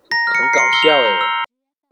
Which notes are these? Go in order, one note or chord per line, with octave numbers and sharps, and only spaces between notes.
A#5 A#6
F6
C#7
A#5
C7
C6 C#7
E6 G7
F7
G6
A#5
E6